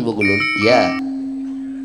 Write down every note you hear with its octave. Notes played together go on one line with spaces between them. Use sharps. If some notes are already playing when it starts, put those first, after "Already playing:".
A#6 C#7 D7
E6 C#7
D6 D7 E7